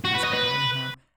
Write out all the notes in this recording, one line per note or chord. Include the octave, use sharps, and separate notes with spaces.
F#4
B4
D#5
B4